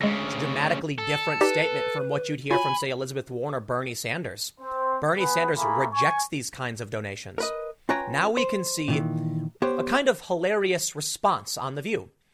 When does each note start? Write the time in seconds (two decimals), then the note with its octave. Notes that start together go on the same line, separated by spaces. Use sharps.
0.01 D2 C#3 G#3 A#6
0.98 A4
1.41 D#4 G4 B4 D5
2.51 F4 F#4 C#5 G#5 B5
4.61 C4 C5
5.19 B3 G#4 B4
5.56 A3 A#3 E4 G#4 A#5 B5
5.93 G#5 C#6
7.38 A#4 B4 D#5
7.89 C#4 F4 B4 C#5 G5 A#5
8.37 C5
8.88 A#2 D#3 E3
9.62 B3 G4 C5 C#5